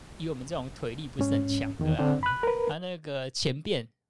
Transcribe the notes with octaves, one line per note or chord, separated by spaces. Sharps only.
G#2 C#4
E2 D#3
D3 C4 D4
B5 F#6
A#4 B4